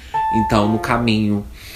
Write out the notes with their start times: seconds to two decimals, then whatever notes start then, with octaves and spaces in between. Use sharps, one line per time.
0.14 A5
0.60 F3
0.89 G#2